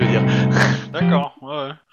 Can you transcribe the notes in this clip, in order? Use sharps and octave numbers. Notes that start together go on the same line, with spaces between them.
C3 G3 A3 D#4 A4
F3 G4